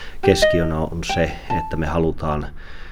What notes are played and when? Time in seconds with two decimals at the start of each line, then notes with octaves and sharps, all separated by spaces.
0.23 G4
0.42 D#5
1.09 G5
1.50 A5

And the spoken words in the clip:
keskiönä on se, että me halutaan